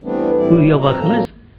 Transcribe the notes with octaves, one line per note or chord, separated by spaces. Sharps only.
E3 G3 A3 B3 C4 D4
A2 G3 E4 D5
B2
F2 C4 A4 A#5
A#2 F#3 A#3 A#5